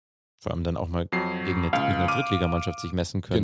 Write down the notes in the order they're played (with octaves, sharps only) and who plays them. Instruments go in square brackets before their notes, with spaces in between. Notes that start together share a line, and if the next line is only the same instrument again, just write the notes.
[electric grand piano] F2 F#3 C7
[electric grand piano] C#2 [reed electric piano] F5
[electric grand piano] D6 F6 D#7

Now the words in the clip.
Vor allem dann auch mal gegen eine, mit einer Drittligamannschaft sich messen können.